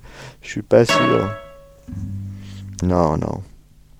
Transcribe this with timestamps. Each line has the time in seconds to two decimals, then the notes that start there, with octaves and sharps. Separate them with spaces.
0.89 C#5 E5
1.88 G2 B3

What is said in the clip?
je suis pas sûr. Non, non.